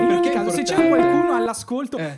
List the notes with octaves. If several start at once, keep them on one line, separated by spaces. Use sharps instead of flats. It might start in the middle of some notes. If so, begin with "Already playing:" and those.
Already playing: F4
E4
F4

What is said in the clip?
In ogni caso, se c'è qualcuno all'ascolto, eh.